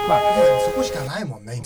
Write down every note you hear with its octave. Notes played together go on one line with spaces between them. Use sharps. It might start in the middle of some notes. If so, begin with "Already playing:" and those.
Already playing: G#4
D#5 G#5
C5